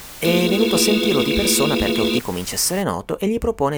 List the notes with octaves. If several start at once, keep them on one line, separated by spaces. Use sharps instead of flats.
A3 A#3 E4 F4 G#4 B4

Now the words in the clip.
È venuto a sentirlo di persona perché Orti comincia a essere noto e gli propone